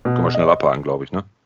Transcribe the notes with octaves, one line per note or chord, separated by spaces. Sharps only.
B2
D#5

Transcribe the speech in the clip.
Können wir schnell abhaken, glaube ich, ne?